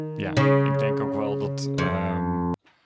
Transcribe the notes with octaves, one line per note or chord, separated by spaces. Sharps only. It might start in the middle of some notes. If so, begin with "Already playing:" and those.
Already playing: D#3
C#3
F2